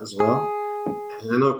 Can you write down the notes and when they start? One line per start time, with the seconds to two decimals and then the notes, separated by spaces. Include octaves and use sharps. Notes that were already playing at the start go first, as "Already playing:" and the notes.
0.20 G#4